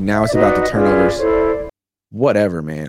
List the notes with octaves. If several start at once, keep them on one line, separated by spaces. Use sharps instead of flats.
E5
D5
D#4 F#4 B4 D#5
D5
D#5
C#4 F4 G#4 B4 D5
E4 A4 C5 C#5
D5
D5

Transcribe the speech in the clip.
Now it's about the turnovers. Whatever, man.